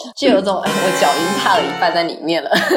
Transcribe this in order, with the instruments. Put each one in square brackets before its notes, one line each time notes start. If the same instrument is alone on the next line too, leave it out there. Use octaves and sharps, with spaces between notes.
[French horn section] F2
[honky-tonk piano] D#3 [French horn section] F3 F#3 C#4 [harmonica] C4 C5 [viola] A4 B4
[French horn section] D#2 C#3 [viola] G3 [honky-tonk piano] G#5
[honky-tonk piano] F3 A4 F7 [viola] A#4 F#5